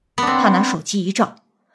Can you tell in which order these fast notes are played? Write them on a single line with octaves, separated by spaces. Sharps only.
B3 D4 C4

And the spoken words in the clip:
他拿手机一照，